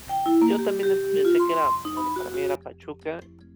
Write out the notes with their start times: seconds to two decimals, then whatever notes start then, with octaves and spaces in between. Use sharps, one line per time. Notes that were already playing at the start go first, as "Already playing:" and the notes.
0.09 G5
0.26 E4
0.42 A#3
0.59 G4
0.83 G4
1.25 F4
1.40 C6
1.85 D#4
1.97 B5
2.16 F#4
2.34 F#4